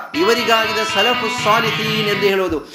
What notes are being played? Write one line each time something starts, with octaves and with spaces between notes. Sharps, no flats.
E4
D#4
E4
D#4
B3
D#3
D#3
D#3
B3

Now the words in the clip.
ಇವರಿಗಾಗಿದೆ ಸಲಫು ಸಾಲಿಹೀನ್ ಎಂದು ಹೇಳುವುದು.